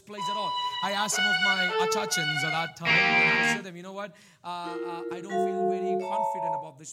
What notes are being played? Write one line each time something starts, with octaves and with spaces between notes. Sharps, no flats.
B5
F#5
A4
F#5
A#3 G4
E4 F4 A#4
G3 F#4 A4 F5
C#5 E5 A5 A#5